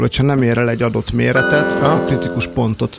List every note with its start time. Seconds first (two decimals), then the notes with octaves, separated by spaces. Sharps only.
1.35 F2 G3 D#6 F#6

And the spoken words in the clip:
Hogyha nem ér el egy adott méretet, Aha. ezt a kritikus pontot